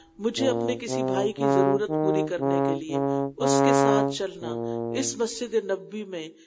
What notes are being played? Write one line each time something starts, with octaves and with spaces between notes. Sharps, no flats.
A#2
C3
C#3
D#3
C#3
C#3
C#3
A#2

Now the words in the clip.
مجھے اپنے کسی بھائی کی ضرورت پوری کرنے کے لیے اس کے ساتھ چلنا اس مسجد نبی میں